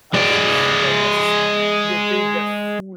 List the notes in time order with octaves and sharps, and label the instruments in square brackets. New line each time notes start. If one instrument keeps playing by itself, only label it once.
[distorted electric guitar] G#3 D5